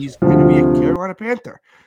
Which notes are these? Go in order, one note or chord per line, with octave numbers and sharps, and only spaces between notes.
D2 C3 F3